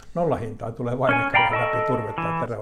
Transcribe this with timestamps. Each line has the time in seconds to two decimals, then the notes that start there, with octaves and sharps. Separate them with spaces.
1.09 C#4 C#5 G#5
1.34 D5 F5 G5 A#5 B5
1.52 A4 D#5 A5 C#6
2.18 E3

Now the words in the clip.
nollahintaa, tulee vainikalla läpi turvetta, että,